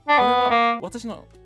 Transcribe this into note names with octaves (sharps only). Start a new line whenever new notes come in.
D4
B3
A#3